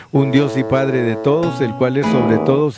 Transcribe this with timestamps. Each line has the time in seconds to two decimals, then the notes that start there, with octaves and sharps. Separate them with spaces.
0.15 A2
1.43 B2 C#4
2.03 D#2 E3 A3 C4 G#4 B4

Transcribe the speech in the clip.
un Dios y Padre de todos, el cual es sobre todos